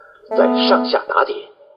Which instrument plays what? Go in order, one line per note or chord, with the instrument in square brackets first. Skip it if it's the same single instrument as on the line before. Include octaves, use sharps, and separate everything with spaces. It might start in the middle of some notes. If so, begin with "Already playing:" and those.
[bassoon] A3 [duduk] B3